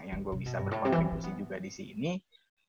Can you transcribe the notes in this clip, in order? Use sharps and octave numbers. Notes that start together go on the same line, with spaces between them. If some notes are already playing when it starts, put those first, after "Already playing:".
D3
C3
B2
G2
A2
C3
E3
D3
C4
B3